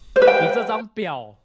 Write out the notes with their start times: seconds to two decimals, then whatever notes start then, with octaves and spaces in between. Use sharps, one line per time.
0.16 C5
0.22 B4
0.27 G5